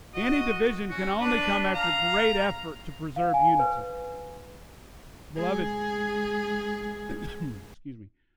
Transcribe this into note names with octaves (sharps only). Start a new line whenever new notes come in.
F#4 D#5
C#4 F#4
D4 B4
F5 A#5
F5
G#5
B4
G#3 G#4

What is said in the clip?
any division can only come after great effort to preserve unity. Beloved, excuse me,